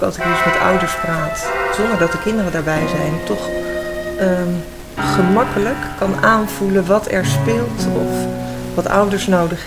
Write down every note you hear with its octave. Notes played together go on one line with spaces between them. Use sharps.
F#4 C5 E5 F#5 G5 B5
E5 A5
F#4 G4 B4 C5 F5 A#5
C5 A#5 F6
F#4
F3 B3 C#4 F4 D#5
C#2 G2 F6
C#3
A2 C#3
B2 F#3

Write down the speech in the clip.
als ik dus met ouders praat, zonder dat de kinderen daarbij zijn, toch ehm, gemakkelijk kan aanvoelen wat er speelt. Of wat ouders nodig